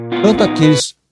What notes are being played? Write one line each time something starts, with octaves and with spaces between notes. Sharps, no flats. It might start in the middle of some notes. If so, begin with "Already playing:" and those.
Already playing: A#2
B3 F4
A#2 D#4
B2 B4